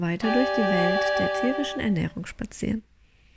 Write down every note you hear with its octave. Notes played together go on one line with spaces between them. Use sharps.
G4 D5 G#5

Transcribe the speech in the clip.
weiter durch die Welt der tierischen Ernährung spazieren.